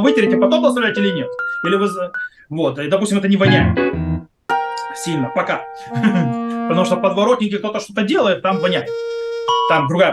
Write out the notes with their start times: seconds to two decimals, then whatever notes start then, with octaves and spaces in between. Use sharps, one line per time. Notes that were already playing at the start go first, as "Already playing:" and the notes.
0.07 A4
0.27 B3
0.77 F#6
0.96 B4
1.39 F6
1.65 D#6
2.14 F#6
3.44 B2 D3 F#4 B4 G#5
3.60 F2 A2
3.77 C#4 F#4 G#4 B4
3.93 E2 D#3
4.49 A#4 G5
5.91 A#3
8.51 A#4
8.85 A#4
9.48 B5 C#6